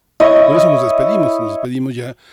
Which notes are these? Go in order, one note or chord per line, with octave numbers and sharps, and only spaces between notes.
E4 C#5 D#5